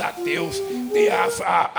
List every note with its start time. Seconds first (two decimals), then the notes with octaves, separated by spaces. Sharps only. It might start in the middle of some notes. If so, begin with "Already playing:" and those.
0.17 F4
0.39 G4
0.57 G4
0.71 B3
0.89 G#4
1.11 A#4
1.24 A#4